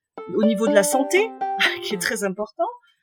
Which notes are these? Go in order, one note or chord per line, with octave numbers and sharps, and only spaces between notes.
A4
D5
D4
G4
C4
G4
F4
A4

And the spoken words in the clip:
au niveau de la santé qui est mm. très important.